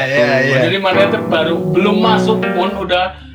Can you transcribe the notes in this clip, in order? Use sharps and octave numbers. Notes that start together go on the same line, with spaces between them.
B2
G2 A#2 E3
F#3
B1
G3 A#3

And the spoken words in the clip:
iya, iya. Oh, jadi mana itu baru belum masuk pun udah